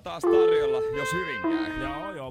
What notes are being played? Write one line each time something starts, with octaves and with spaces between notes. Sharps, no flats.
F4 G4 A4
C5
D#4 E4